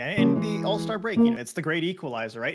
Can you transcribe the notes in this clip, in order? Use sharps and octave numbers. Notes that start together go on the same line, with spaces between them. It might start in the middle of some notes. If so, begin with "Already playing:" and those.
C#3 F3 A#3
E3 G#3
A#3 A#4 F5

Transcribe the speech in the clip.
And the All Star break, you know, it's the great equalizer, right?